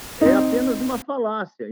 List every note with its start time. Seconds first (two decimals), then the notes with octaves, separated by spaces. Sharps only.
0.21 C4 D#4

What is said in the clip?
é apenas uma falácia.